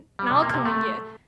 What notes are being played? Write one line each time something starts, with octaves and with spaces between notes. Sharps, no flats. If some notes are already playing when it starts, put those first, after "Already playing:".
G3
C3
A#3
C3
A3